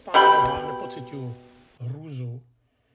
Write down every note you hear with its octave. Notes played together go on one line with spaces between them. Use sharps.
B2 G4 G5 B5